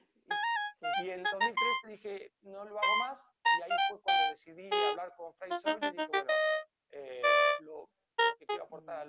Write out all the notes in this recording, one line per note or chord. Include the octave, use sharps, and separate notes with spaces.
G#5
A#5
G#5
F5
G5
G#5
A#5
C6
C6
A#5
F5
G5
G5
G#4
F4
D#4
D4
D#4
G4
D#5
D5
A#4
G#4